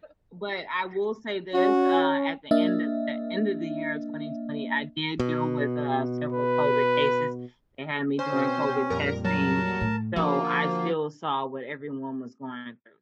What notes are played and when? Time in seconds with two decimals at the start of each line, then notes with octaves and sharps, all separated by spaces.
1.54 C#4 F#4
2.51 A#3 D4 D#5 E5
5.19 B2
6.33 B4
8.19 C#4 C5
8.32 B2 C4
8.90 F2 A#2 G3 A#4
9.24 F#3 A#4 A5
9.81 A2
10.16 D3 F3 A#3 F#4